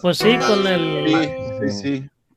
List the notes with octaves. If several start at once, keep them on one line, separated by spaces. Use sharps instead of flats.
E3 F#4
C4